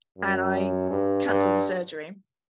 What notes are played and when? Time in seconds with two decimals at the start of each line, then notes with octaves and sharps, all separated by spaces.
0.18 F#2
0.90 G2
1.27 G2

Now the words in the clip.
and I cancelled the surgery.